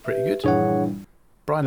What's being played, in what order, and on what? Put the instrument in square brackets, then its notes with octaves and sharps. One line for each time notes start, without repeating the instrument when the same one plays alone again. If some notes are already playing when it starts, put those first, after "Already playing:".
[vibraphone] G4 B4 E5
[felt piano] A#1 G2 E3 [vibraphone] G3 [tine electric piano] G#4 C#5 F#5